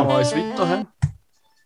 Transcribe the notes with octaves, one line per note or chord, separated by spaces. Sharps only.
D4
A3
C4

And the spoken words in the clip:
gehen wir eins weiter. He?